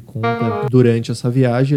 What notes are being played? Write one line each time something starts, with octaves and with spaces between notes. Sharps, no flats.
A#3
A#3
G#3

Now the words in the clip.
conta durante essa viagem.